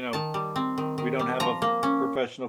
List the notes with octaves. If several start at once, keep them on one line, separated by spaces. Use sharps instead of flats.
D#3 A5
G3
C4
D#3
D#3
G3
F3 A#5
A#3
C#4